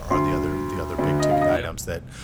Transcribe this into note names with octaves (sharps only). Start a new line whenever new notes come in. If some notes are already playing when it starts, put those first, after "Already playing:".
D2 D3 C6
D2 D3
D#5
F5
D#5